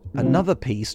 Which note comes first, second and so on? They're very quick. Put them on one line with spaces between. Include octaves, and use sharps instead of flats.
C#3 F#3 C4 E4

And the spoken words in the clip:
another piece